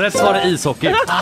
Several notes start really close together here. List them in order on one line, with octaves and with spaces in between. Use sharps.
C5 F5 B4 G4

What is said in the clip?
rätt svar är ishockey.